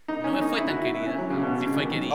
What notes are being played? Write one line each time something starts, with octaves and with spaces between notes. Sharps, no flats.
D#4
C#4
D#4
E4
F#4
E4
E4
C#4
F#3
C#3
B2
C#3
D#3
F#3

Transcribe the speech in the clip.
No me fue tan querida, no, sí fue querida.